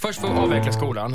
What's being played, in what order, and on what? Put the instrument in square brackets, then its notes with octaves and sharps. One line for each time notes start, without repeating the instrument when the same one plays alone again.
[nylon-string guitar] G#2
F2
A#2
A2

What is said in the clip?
Först får avveckla skolan.